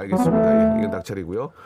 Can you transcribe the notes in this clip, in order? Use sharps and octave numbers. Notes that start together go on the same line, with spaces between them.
F#3
B3
E3
A3